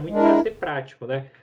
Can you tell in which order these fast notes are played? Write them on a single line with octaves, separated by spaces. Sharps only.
G#3 D4 A#4 E4